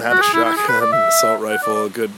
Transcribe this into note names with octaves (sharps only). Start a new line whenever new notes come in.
F#4
G#4
E4
E4
G#4
B4
D5
E5
F#5
D5
D5